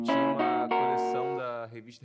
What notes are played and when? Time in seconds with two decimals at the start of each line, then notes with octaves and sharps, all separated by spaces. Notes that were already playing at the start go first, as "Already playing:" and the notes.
Already playing: A#2
0.09 C#4 E4
0.39 D#4 F#4
0.71 F#4 A#4